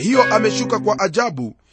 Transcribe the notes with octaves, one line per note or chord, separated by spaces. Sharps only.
C3 G#3 B4 C#5